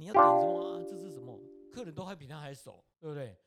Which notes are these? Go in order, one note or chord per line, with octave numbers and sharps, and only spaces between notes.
D4 F4 G4